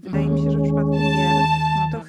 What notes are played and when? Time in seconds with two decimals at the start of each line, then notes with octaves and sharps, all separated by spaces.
0.13 D#2 G#3 C#4
0.95 A5